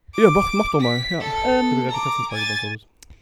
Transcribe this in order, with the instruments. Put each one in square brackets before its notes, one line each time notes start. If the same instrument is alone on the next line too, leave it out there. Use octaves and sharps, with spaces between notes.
[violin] D6
B6
A4
A#5 D6
G#5 A6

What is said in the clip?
Ja, mach, mach doch mal, ja. Ich habe Ähm, gerade die Katzenfrage beantwortet.